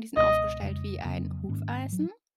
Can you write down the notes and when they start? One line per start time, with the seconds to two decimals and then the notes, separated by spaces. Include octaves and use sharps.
0.17 C#2 B2 G#3 B3 D#5
0.61 F2 C#3 G#3
1.05 F2 C#3 F#3 B3
1.49 G#2 D#3 A#3 C#4
1.92 F#3